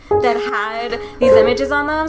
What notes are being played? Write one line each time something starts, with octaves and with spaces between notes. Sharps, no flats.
G#4
C5
A4
G#4